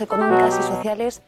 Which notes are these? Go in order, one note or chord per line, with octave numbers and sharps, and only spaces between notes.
A4
G4
B2 F#3 F#4
G4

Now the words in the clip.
económicas y sociales